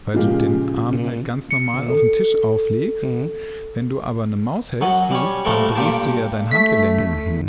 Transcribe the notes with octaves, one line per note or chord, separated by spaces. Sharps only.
A#2 C#3 F3 G#3 F4 G4
C#7
A4
F#2 F#3 D#5
G3 C#4
F3 G3 A3 A4 A#4
G2 A#2 G4 A#4 A5
A3 B6